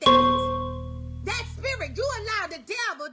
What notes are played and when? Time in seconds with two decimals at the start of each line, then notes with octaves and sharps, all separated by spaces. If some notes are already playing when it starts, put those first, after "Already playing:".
0.06 D#1 B3 C5 C#6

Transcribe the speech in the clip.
that. That spirit, you allow the devil,